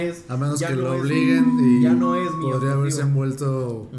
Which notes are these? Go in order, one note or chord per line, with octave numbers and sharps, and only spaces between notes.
C4
B3
C#6